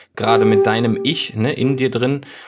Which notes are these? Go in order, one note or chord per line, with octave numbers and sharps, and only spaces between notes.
G4
G4